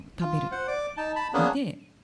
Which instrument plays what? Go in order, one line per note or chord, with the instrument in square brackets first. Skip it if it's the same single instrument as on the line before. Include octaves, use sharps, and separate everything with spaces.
[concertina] F4
C5 F#5
D5 D6
D#4 A5
A5 B5
A#3 B3 C#4 D4 G#4